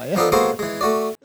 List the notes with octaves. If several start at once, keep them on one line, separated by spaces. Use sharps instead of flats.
F3 B3 D4 D#4 A4
G#3 A#3 B3 F#4 A4 C5
E3 G#3
A3 F#4 D5